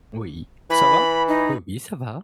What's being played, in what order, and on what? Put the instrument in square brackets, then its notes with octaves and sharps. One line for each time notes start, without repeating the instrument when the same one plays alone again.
[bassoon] E3 [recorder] B5
[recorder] D#4